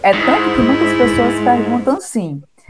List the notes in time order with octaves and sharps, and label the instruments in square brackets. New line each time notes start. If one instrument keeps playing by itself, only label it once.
[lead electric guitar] G#2 [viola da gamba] E4